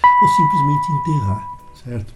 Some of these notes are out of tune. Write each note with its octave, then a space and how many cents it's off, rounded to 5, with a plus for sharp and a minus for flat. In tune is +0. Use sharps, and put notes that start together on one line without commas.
B5 -5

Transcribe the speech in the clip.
ou simplesmente enterrar, certo?